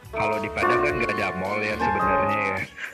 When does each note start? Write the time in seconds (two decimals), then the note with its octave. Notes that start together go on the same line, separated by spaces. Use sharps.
0.13 A3 D#4
0.62 D4 F4 F#4 C5
1.80 C5 G#5 A5
1.99 G#3 C#4 D#5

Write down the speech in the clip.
Kalau di Padang kan nggak ada mall ya Hmm. sebenarnya ya.